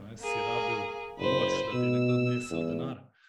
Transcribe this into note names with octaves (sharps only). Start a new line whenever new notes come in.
A#3 G#4
F#1 B4 C5
B2 E6
E2